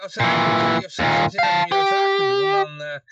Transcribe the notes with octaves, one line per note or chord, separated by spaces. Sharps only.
A#2 E3
D#2 A#2
F5 A5
G4